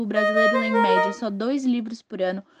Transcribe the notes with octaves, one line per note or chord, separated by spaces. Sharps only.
D#5
D#5
C5
A#4
A#4
D#5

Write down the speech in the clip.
O brasileiro lê em média só dois livros por ano,